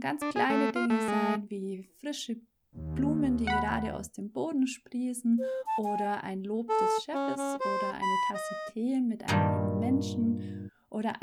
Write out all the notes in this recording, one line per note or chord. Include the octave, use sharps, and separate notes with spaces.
D4
G#4
A3
F4
A3
G#3
D#2
F#5 B5
C5
A5
G#5
A4
C#4
C#4
C5
B5
D#5
G2 A#2 D#3 G3 A#3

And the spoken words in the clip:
ganz kleine Dinge sein, wie frische Blumen, die gerade aus dem Boden sprießen oder ein Lob des Chefes oder eine Tasse Tee mit einem lieben Menschen oder